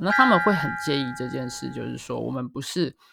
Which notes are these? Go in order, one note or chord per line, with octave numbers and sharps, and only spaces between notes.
G#5 F6 G6 G#6 A#6 B6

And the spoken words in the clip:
那他们会很介意这件事，就是说我们不是